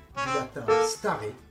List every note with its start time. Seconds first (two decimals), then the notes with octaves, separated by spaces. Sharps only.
0.16 C#4
0.25 C4
0.68 A#3 A4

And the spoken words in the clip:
du latin stare,